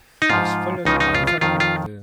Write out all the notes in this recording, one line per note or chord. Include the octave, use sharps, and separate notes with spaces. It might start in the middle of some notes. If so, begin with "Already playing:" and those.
D#4
G#2 F3 F4
C#2 C#3 F3 D#4
D#4
F4
F4
F2 D#3 F4
F4